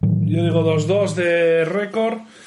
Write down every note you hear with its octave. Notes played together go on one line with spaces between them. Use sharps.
A2 D#3 E3 F#3